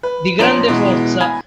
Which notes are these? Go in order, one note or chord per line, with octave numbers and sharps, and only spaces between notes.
B4
A#1 F3 C#4 C5 A#5 D7
B2 E3 G#3
G#5 B5 G#6